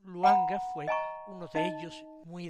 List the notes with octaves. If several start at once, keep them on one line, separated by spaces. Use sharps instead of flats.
F#5 A#5 B5
D#5 G#5 A#5 C#6
D#4 D#5 A5